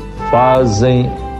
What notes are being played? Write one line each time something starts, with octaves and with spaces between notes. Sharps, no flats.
A4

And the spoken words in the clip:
fazem